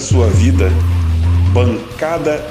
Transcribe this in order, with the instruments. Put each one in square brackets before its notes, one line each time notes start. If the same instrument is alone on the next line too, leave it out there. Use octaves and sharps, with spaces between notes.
[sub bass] F2
F2
E2
F2
E2
F2
F#2